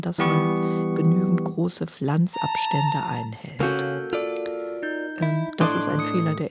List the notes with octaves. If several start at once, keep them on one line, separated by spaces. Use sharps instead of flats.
E3 G3 B3 G4 C#6
A5 A#5
C#3 A#3 C#4 F#4 A4 G6
F4 A4 D5
D#4 G6
E4
A2 D4 D#5 C6 D6 F#6
D#6 C#7